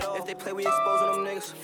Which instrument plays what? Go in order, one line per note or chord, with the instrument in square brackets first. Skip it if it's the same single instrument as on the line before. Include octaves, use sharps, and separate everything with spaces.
[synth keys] E5 [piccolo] D6